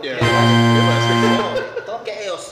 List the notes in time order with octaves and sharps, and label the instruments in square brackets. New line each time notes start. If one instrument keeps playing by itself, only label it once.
[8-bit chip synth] A#2 C6 G6